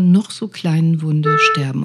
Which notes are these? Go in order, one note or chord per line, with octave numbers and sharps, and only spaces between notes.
A4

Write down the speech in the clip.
noch so kleinen Wunde sterben.